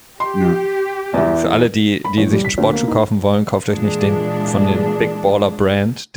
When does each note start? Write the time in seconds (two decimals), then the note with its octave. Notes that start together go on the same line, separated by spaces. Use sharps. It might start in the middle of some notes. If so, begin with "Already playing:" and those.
0.20 G4 C6
1.14 E2 E3
2.04 B5
2.17 A1
2.33 G3
2.45 B6
2.58 D2
2.73 A#3
2.88 D#4
3.70 A#2 E3 G#3 D4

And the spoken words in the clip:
Ja. Ähm, für alle, die, die sich einen Sportschuh kaufen wollen, kauft euch nicht den von den Big Baller Brand.